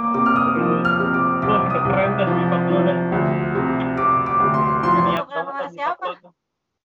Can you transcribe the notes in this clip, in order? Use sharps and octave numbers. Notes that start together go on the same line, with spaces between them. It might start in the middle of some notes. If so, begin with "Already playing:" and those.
Already playing: A#3 D6
C3 D6
F6
D#6
F3
F6
C3
D6
C2 D6
D#6
C2
F3
F3
D2
C3
C3 D6
D6
D2
C6
F3 C6